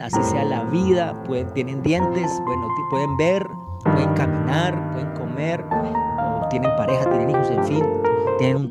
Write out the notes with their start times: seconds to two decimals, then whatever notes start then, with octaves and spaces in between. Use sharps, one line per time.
0.13 A2 G3 C4 G4 A#4 A#5
1.99 F3 C4 F4 A#5
2.24 A5
2.47 C6
2.70 C6
2.93 A#5
3.85 G2 D#3 G3
5.71 D#2 D#3 A3 D#4 A4 A5
5.95 A#5
6.18 F5
6.42 D#5
6.65 D#5
6.88 C5
7.06 F4
7.11 G4
7.34 G4
7.58 G2 F3 A3 G4
7.76 A#4
7.81 A4
8.05 A#4
8.27 C5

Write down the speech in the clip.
así sea la vida, pueden, tienen dientes, bueno, pueden ver, pueden caminar, pueden comer, o tienen pareja, tienen hijos, en fin, tienen un